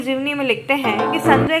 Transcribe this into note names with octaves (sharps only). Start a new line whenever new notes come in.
A2 G4
D3 C#4 C5
B1 A#2 E4 A4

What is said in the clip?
जीवनी में लिखते हैं कि संजय